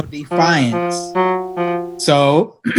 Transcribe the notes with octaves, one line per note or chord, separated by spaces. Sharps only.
F3
F3
F#3
F3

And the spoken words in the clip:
defiance so